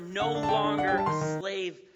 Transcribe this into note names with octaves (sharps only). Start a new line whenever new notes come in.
D3 F#5
D4
A5
D3 G5
D4
D4 F#5
G5
G3
A5
D#3 C6
D#3